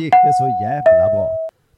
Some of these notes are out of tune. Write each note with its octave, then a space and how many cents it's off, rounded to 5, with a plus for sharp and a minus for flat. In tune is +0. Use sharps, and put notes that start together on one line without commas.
F#5 -15
E5 -35